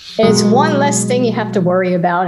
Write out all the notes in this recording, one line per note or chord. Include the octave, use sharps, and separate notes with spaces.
B2 F#3 G#3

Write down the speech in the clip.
It's one less thing you have to worry about.